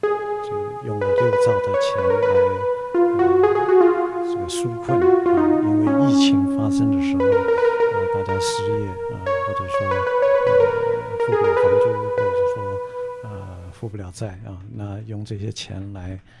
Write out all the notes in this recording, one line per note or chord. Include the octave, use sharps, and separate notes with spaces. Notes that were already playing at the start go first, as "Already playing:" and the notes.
G#4
B4
B4
B4
B4
C#5
B4
A#4
B4
B4
F4
F#4
G#4
G#4
F#4
F4
F4
F#4
F4
D#4
C#4
B4
A#4
A#4
B4
A#4
A#4
A#4
C#5
C#5
B4
B4
C#5
B4
B4
A#4
A#4
G#4
A#4
B4
B4